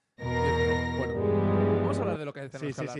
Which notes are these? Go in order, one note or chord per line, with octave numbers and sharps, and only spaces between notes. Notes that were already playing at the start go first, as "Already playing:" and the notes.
E2 B2 A#4 A#6
G2 E3 F3 G3 G#3 B3